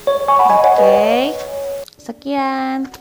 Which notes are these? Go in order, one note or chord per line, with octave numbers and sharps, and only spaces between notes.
C#5
G#5 C#6
F#5 B5
D#5 G#5
C#5 F#5
B4 D#5
C#5